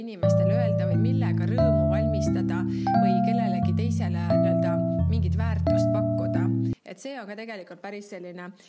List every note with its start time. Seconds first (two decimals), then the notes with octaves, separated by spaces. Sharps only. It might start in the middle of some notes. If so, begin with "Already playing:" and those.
0.23 A2 E3 G3 D5
0.91 A2 E3 A3 E4
1.58 E2 D3 A3 D4 E5
2.26 A#2 G3 C4 E4
2.87 G5
2.94 C3 G3 A#3 F5
3.63 G2 E3 A3
4.30 A#2 F3 C4 E4 E5
4.99 F2 C3 E3
5.67 A#2 G3 A#3 D4 E5
6.34 A#2 G3 C4 E4